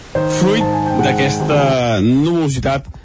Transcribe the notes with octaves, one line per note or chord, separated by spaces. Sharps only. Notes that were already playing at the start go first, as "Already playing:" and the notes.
D#3 C5
G#2 A5
G#5
G5
G#3 F#5
G#1